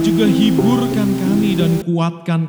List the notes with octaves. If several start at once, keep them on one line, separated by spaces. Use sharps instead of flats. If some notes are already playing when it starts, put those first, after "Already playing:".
Already playing: E3 E4
C4
C3
C3
E3
G3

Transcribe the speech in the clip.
juga hiburkan kami dan kuatkan